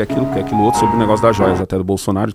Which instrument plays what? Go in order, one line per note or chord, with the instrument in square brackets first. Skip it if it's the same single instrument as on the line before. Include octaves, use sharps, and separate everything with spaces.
[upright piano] C#3 G#3 D#4 [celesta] E5
[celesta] F#5
G#5
[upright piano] C#2 B2 A#3 [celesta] A#5
[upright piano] C#2 B2 G#3 D#4 F#4 [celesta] F#5